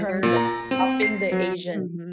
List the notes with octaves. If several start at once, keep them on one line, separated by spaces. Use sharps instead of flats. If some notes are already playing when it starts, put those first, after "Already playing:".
A#2
A#5
C4
C7
F#3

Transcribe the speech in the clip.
terms of stopping the Asian mm-hmm.